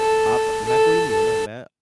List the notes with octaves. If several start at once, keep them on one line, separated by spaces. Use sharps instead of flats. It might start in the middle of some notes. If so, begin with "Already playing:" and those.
Already playing: A4
A4
A4